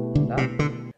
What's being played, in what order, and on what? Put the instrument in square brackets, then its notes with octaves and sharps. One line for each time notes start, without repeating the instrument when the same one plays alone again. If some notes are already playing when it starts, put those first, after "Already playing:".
Already playing: [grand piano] B2 A3 E4 G4 B4
[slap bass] D3
C3
D3